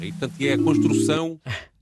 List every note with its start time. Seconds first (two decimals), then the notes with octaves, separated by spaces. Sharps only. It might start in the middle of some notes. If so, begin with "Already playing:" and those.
Already playing: E3
0.11 G3
0.43 A2 D4 F4
0.59 C#4 E4
0.68 D4
0.75 A2 A3 C#4
0.91 E4 G4